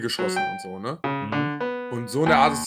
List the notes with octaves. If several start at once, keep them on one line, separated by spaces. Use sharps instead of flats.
F#3
G5
C#3
D3
B3
D#2